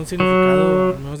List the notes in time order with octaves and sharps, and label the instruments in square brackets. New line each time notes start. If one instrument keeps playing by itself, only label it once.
[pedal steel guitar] F#3